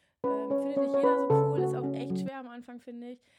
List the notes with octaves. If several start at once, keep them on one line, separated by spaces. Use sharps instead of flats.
C#4 B4
C#4 C#5
C#4 C#5
C#5
C#4 B4
C#3 A4
A3 F#4
C#4
F#3